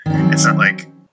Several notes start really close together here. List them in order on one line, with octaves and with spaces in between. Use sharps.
D#3 C#4 C4 F#3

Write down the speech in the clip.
it's not like